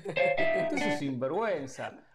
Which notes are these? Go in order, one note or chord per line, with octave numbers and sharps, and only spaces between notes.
C5 C#5 F5
D#4 G4 E5 F5
D4 F#5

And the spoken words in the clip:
Usted es un sinvergüenza.